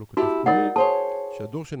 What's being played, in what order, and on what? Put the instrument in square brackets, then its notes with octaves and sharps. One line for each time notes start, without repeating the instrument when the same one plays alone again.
[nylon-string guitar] E4 G4 A5 [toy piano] F#4
[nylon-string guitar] D#4 D5 [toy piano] A#4 D#5 F#5
[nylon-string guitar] G#4 C5 C#5 [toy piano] A5